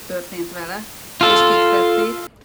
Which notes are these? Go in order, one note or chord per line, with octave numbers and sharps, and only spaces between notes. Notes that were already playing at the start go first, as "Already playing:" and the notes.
F4 A4